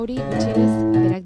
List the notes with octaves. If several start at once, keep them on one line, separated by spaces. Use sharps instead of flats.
C#3
G#2
A2
G#2
A2
B2